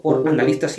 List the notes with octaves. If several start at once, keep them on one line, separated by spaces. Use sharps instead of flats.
C3
D#3
C3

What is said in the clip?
por analistas